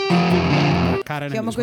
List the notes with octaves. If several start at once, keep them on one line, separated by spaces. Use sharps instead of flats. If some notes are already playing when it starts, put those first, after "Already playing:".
Already playing: G4
F3
F2
D3 F3
F2